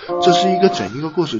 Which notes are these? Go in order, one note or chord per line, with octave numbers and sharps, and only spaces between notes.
F3 D4